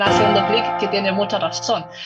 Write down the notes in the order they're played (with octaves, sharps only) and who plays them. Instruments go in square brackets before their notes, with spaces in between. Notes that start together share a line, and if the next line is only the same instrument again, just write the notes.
[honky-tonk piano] A#1 F3 F4 G5 E6 F#7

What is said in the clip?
haciendo clic que tiene mucha razón.